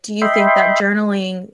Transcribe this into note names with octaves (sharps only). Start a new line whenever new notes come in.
D#5 E5 G5 B5 C6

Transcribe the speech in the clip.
do you think that journaling